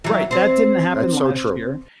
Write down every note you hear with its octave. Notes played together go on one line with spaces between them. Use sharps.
E3 F#3
C4 C5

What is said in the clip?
Right, that didn't happen that's last so year,